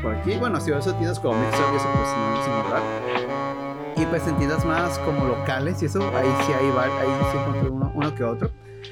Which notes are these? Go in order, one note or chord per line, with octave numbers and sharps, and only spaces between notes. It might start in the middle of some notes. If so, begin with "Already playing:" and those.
G3
E3
G3
A2
C#3
C#3
G2
A2
B2
C#3
C#3
D3
E3
C#3
C#3
B2
C#3
C#3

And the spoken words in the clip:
por aquí. Bueno, si vas a tiendas como Mixup y eso pues no a encontrar. Y pues en tiendas más como locales y eso, ahí sí hay ahí sí encontré uno, uno que otro.